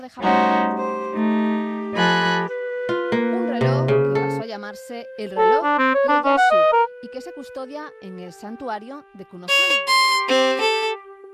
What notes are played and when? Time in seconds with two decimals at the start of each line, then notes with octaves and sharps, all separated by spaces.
0.20 G3 A3 C#4 D#4 F#4 C5
0.74 C5
1.13 A3 D#4
1.94 F3 A4 D#5 G#5 B5 F#6
2.89 F4
3.12 A#3
3.61 C3
3.88 C#3
4.15 A4
5.38 A4
5.63 D4
5.78 C4
5.94 C#5
6.08 D4
6.24 C#4
6.38 F#5
6.50 D#5
6.72 A#4
9.48 C#5
9.88 C6
10.28 C4
10.61 A4